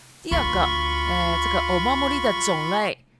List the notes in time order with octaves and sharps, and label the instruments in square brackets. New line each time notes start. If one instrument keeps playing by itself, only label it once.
[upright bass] D2 [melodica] F4 B5 C#6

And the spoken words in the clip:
第二个，诶，这个欧玛茉莉的种类。